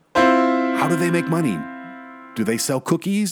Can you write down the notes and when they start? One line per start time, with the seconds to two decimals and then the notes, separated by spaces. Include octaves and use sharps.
0.15 C4 E4 F4 C5